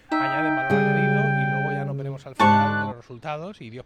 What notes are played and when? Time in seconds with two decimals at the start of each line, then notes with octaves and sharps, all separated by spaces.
0.12 D#4 E5 G5
0.70 C#3 G3 G#4
2.39 G#2 D4 G4 C5 A5 C#6 F#6